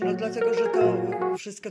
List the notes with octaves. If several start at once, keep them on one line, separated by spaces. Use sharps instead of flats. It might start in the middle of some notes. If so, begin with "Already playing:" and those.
A#2 F#3 F#4
A#4
A#4
G#4
F#4
A#2 F#3 F4
G#4
F#4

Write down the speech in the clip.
No dlatego, że to wszystko